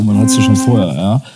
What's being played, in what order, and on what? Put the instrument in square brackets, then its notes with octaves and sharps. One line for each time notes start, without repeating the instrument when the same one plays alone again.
[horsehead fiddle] C4